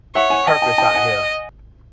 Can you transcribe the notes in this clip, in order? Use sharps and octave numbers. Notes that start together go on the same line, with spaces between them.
C#5 E5 F#5
F#5 G#5
D#5 G5 A5
G5 A5
G5 A5
F#5 G#5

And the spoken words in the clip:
purpose out here.